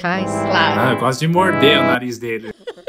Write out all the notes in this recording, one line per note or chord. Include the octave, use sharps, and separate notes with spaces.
G#2 E3 G3 C4 E4
G2 E3 G#3 E4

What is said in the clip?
Faz? Claro. Ah, eu gosto de morder o nariz dele.